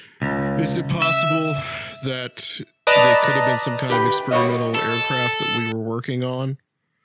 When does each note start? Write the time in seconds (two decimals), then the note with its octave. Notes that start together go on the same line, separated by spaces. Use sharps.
0.22 C#2
1.02 E5
2.87 B4 D5 D#5 A5 A#5
3.90 G4 B4 F#5 G5
4.31 G3 A#3 F4 F#4 C#5 D#5
4.74 A4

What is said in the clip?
Is it possible that there could have been some kind of experimental aircraft that we were working on?